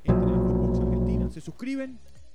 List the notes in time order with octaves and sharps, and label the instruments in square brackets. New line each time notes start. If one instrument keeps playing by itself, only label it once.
[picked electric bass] B1 A#2 F3 F#3